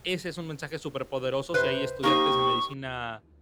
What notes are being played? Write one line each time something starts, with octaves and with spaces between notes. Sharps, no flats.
C3 B4 C5
A#3 D#4 G4 C5 C#6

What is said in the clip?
Ese es un mensaje súper poderoso si hay estudiantes de medicina